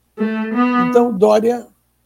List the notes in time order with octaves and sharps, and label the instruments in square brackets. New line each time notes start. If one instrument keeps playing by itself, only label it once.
[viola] A3
B3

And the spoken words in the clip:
Então, Dória